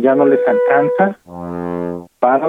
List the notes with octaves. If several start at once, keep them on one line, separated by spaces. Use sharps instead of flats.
B4
F2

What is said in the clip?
ya no les alcanza para